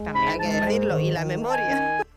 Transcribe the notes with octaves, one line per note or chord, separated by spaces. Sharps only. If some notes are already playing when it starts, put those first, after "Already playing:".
Already playing: G#3
G#2 B5
G#3 A5
G#2
D#3
D#3
D#3
A5
G#5
C#4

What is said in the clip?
También, Hay que hombre. decirlo. Y la memoria.